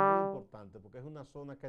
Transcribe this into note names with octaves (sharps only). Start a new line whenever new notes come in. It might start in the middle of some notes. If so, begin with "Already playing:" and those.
Already playing: G3